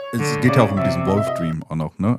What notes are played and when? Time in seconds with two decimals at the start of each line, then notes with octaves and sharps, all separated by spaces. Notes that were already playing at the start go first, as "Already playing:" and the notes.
Already playing: C#5
0.19 D3
0.48 C#3 D5
0.77 C3 E5
1.07 D#5
1.17 E5
1.27 D#5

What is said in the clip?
Es geht ja auch um diesen Wolf Dream auch noch, ne?